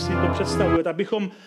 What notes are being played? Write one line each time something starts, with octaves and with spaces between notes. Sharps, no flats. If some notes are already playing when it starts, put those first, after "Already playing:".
Already playing: F2 C3 E3 D4 F4
E2 C3 E3 E4 G#4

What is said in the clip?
si to představuje, tak bychom